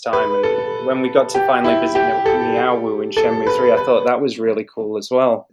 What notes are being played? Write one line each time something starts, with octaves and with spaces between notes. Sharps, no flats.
B4
A4
G4
E4
G4
A4
A4
B4
B4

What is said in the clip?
time. And when we got to finally visit Niaowu in Shenmue 3, I thought that was really cool as well.